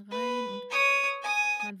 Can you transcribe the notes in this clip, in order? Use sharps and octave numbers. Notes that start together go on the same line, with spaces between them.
B4
C#5 D#6
G#5 D#6